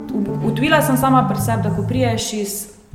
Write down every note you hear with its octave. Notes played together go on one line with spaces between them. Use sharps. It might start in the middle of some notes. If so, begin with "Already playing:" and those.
Already playing: A3 D4
C4
D3 A3
D3
D3
D3
D3
G3
A2
E3
A2
A2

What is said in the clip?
utvila sem sama pri sebi, da ko priješ iz